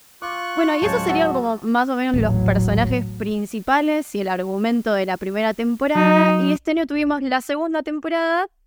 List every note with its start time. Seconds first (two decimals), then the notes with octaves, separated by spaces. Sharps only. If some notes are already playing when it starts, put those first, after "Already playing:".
0.22 F4 C#6 D6 F#6
0.82 D1 G#3 C#4 C#5 G5 A5
1.09 F#4 E5 A5
2.14 D#1 A1 A2 F#3
5.95 F#3 D#4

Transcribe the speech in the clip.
Bueno, y esos serían como más o menos los personajes principales y el argumento de la primera temporada. Y este año tuvimos la segunda temporada.